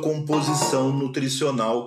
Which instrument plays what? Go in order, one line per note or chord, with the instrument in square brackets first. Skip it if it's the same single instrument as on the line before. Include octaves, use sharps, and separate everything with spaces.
[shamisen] G#3 G#4 [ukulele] A#5
[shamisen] F#3 F#4
[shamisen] A#3 A#4 [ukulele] A#5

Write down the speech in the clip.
composição nutricional